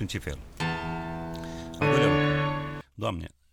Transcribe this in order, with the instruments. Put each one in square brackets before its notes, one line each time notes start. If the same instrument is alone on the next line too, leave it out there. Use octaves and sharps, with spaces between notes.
[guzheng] E2 A5
[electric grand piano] D3 D#7 [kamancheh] D4 C#5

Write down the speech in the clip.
în ce fel. Al doilea lucru. Doamne,